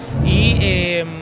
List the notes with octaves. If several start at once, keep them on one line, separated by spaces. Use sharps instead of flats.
F1 D2 G2 C#3 E3